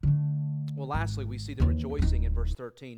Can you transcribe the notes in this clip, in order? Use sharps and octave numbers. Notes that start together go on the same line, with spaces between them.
D3 A3
G#1
D#2 E3
D1 D#4